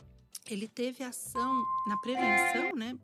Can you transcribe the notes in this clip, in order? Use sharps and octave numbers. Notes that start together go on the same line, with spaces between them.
C6
C4 F4 F#5